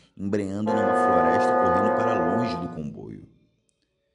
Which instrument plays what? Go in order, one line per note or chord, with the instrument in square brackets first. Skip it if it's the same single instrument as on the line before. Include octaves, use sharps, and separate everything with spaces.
[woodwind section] F#2 A2 F3 B3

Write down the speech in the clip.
embreando numa floresta e correndo para longe do comboio.